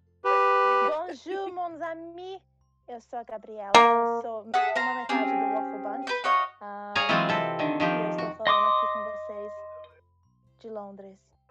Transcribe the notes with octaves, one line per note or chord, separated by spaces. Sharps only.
G4 B4
A#3
G#4 A4 E5 F#5
C5 F5 A#5 C6
C4 C#4 G4 G#4
B4 G6
F#4 C#5 D#5 F5
G#4 C#5 F5 G#5 A#5
E3 F#3 G#3 C4 F4
C3 A4
D3 D#3
D#3 F3 G4
F#4
D#5 C6 D6 D#6